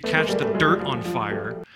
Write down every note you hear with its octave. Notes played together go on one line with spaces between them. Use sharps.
A3 B3
G#3 A#3
G3 A3
G3 A3
F#3 G#3
F3 G3
F3
F3
F3
G3 A3